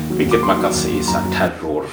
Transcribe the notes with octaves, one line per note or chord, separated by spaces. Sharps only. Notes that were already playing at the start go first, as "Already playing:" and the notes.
Already playing: D#2 D#3
F#3
D#2
D6
D#3 C6
F#3
D#2
D#2
F#2 A#5
F#3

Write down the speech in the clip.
Vilket man kan se i så här